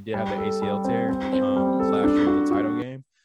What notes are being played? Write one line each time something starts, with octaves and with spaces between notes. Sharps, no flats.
G3
A4
G3
C4
C4
C4
G3
A4
D4
F#4
F#4